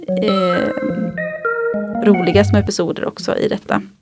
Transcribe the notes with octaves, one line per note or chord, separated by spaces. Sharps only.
F#3
E6
C5
F3
D#5
A#4
G#3
A#3
F#5
G2